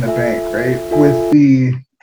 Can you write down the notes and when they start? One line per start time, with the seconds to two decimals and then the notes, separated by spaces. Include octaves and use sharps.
0.06 F4 A4 E5 G#5
0.91 F4 A4 E5 G#5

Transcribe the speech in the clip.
the bank, right? With the